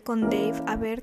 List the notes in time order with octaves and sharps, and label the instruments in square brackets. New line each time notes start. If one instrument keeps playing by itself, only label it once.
[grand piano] E3 A#3 C#4 E4 A#4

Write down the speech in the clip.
con Dave a ver